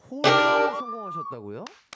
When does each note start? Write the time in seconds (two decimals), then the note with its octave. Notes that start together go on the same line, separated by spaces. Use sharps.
0.24 D4 G4 G#4 A#4